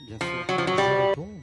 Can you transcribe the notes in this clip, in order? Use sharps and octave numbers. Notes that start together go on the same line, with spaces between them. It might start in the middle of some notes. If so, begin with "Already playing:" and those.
F3
F#3
F3
F#3
G3